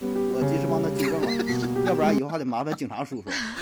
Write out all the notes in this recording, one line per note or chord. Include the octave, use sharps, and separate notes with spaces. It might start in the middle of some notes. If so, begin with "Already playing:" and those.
Already playing: G3 B3 C#4
G4
C#3
G3
G3
A#3
B2
G4
G#3